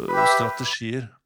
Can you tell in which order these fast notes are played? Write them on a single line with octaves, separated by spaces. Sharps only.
B4 G4 E5